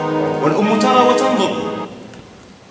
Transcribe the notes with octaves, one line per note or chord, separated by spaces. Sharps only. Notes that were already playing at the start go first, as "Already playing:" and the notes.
Already playing: D#3 G#3 B3 D#4
G#3 D#4 G#4 D#5
E3 A3 D#4 G#4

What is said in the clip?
والأم ترى وتنظر.